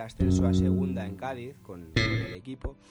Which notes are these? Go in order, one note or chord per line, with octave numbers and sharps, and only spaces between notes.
F#2
A2